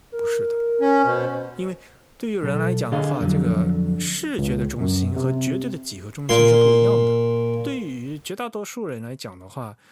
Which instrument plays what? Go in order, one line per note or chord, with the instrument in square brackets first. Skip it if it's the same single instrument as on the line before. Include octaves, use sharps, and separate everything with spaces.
[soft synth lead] A#4
[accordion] C#4
[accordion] B2 [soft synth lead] C5
[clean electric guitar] B1 A4
D3 G#4 D#5 F5
F2 D3 F#3
[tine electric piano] C#2
F#2
C3
[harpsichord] A#2 C6